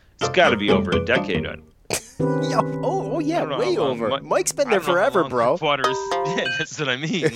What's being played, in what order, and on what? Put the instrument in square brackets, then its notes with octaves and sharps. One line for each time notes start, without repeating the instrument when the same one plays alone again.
[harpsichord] D#4 F4 A4 C5 D5
A#4 C5 D5 B5 D#6
F2 A2 G3 G#5 D6
E2 B4 C6 D6
F3 D4 D#4
D#2
[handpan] D#3 C4 C#4 G4 B4
[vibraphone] G4 A#5 B5 [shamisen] D#5
[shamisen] F3
[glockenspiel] G6 D#7 F#7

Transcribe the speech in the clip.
it's got to be over a decade now. Yeah, oh, oh yeah, I don't know way over. Mi- Mike's been there don't know how forever, bro. Waters. Yeah, that's what I mean.